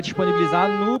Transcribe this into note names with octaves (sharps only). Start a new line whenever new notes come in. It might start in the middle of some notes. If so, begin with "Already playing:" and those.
G#4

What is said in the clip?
disponibilizar no